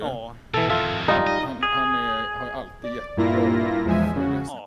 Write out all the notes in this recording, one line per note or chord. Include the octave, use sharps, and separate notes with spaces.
B2 E3 A4
F2 D#3 F4 A4 E5
G3 D#4 F4
D#5
G#4
D5
G2 A#2 A#3 E4 F4 A#6
E2 F3 G#3 E5 G#5
C#3 F#4